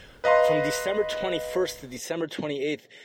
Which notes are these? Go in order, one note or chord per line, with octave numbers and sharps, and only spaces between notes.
B4 D#5 F5 A#5 C6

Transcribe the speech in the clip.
from December 21st to December 28th,